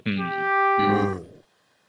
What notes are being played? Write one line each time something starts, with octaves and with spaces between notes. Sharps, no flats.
G4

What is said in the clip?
うん。ううんん。